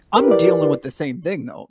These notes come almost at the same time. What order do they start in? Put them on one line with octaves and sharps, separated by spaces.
A#4 G4 B4 E4 D5